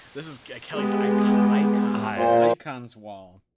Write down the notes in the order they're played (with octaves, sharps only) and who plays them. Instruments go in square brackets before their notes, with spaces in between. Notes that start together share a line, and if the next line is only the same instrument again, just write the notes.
[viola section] G#3 B3 G4
[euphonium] A#2 [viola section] C5